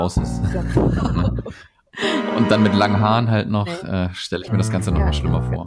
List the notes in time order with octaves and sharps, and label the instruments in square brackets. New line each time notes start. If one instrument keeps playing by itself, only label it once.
[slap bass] A#1 A#2 C#3
[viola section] G3 G#3 A#3 D#4 B5
[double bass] A2
D2
B1